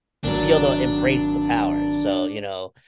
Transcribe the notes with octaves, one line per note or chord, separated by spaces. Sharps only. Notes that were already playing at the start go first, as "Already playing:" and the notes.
G#1 F#3 D4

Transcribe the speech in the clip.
feel the embrace the power. So you know,